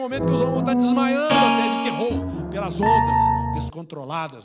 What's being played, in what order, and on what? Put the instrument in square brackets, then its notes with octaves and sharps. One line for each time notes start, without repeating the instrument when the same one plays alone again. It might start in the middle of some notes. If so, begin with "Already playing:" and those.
[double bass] G#1 E3
B3
[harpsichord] A#3 C#4 D#4
[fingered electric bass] F2 C#4
D2 D#3 F3
[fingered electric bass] D#2 C3 A#3 [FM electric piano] A5 A#5